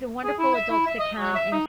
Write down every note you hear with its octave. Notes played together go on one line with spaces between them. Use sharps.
G#4
E4
E5
E4
E5
D#5
F#3
E5
D#4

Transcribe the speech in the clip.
wonderful adults to come and